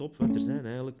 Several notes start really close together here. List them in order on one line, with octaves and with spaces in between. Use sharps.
A#3 G3 A3 C#4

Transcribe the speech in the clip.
op, want er zijn eigenlijk